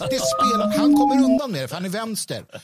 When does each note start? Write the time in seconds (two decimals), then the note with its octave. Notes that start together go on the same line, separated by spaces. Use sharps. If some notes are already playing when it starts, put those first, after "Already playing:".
0.04 C5
0.19 E5
0.32 D#6
0.44 G#3
0.58 D#5
0.74 D4
0.93 G#5
1.09 C4
1.24 E5